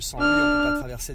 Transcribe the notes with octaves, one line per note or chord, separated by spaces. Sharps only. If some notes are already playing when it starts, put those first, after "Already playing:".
D4 F6